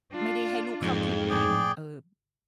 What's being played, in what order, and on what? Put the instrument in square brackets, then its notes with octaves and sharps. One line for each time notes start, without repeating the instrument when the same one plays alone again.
[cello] D4 F4
[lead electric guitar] F2 [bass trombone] G#2
[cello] A2 [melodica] G#4 D5 G5